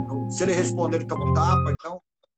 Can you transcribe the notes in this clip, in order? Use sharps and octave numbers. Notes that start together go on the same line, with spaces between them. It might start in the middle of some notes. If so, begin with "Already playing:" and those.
Already playing: A#2 G3 C4 G#5
A#2 G3 C4
F2 C3 F3 C4 C6
D#6